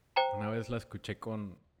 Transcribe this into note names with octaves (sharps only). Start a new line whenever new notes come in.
C5 G5 A#5